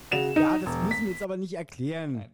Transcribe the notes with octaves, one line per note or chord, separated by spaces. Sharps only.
C#3 F#4 E7 F7
D#4
E1
B6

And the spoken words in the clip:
ja, das müssen wir jetzt aber nicht erklären.